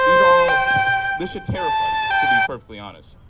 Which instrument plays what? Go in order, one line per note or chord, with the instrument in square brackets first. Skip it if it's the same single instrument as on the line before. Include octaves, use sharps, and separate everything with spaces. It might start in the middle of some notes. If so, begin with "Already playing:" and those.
Already playing: [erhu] C5
G5
A5
G5